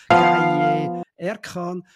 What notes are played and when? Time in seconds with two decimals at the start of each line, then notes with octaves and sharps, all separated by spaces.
0.10 F3 B3 F5